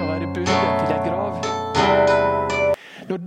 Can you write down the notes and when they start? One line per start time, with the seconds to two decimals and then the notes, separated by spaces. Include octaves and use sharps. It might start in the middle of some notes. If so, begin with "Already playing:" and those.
Already playing: F#2 F#3 C5
0.46 B2 F#3 A3 A4
1.43 A4
1.75 E2 C3 E3 G3
2.07 B4
2.50 D5